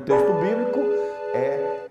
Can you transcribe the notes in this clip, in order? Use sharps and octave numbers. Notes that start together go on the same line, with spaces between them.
G#4 B4 D5 A5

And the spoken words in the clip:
texto bíblico, é